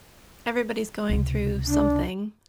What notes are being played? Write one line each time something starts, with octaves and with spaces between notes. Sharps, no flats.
C#2 C3
D4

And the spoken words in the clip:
Everybody's going through something.